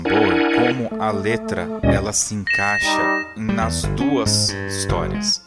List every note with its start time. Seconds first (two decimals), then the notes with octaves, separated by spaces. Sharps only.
0.05 D4 E4 A#4 F#5 G#5
0.91 A3
1.83 D2 A#2 G3 C#4 D#5
2.47 A#6 E7
2.83 G3 D#4
3.49 G3
3.61 E2
3.83 G1
4.00 C#4
4.26 G#2
4.48 G2
4.89 F#1
5.14 G#3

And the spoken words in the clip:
Boyle, como a letra ela se encaixa nas duas histórias.